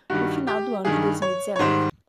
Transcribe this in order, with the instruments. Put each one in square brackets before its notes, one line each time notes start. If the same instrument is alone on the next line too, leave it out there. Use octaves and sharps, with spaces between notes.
[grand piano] G2 D#3 G3 F#4
G4
G2 D#3 G3 G#4
C#5
C#5
G#2 D#3 G3 C5